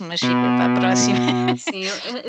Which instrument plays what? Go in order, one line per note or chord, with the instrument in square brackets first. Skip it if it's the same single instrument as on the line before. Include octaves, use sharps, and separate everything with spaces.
[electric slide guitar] B2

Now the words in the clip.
mas fica para a próxima. Sim, a